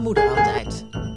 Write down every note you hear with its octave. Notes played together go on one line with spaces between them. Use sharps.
G#4
G#4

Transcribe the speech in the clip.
moeder altijd.